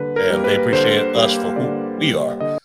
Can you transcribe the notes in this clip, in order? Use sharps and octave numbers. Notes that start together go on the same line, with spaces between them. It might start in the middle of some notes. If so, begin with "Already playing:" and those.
Already playing: D3 G3 A#3 B4
A#4
G3 A#3
B4
D3 C5
G3 A#3
D3 D5
G3 A#3
D3 D#5